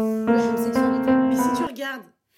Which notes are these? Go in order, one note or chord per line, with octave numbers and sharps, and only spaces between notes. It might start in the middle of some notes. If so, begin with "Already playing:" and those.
Already playing: A3
A#3
C4
C4
B3